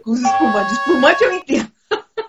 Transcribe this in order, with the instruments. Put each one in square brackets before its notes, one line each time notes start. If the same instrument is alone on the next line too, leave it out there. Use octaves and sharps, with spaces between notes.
[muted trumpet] C#5 [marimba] G5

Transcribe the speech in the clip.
Com os espumantes. Espumante eu entendo.